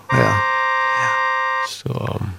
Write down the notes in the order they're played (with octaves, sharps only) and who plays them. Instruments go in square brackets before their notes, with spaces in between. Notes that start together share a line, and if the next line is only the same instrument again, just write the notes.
[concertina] C5 A#5 D6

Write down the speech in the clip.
Ja. Ja. Så